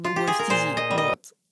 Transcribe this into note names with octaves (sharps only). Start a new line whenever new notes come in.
F4
G4
G#4
A#4
A#2 C5
D#5
G3
D#5